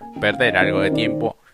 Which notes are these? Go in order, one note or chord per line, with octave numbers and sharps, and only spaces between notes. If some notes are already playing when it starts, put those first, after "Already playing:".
A#3 G#5
D#3 G5
D#3 F5
D#4 D#5
D#3 C5
D#4 A#4
D#3 D5
C5
D#3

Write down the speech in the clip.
perder algo de tiempo.